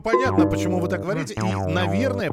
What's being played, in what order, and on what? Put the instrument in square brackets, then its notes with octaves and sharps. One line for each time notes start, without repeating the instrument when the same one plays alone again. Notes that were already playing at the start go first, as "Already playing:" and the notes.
[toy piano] F#4
[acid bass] G2
[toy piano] D#4
[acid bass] A2
G2
F#2
G2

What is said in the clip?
понятно, почему вы так говорите, и, наверное,